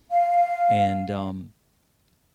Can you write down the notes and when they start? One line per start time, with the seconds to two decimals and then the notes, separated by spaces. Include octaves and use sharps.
0.11 F5